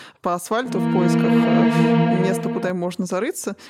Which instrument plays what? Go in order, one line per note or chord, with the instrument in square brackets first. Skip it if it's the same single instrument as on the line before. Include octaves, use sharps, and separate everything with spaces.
[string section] E3 A#3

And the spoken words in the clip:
по асфальту в поисках э, места, куда им можно зарыться.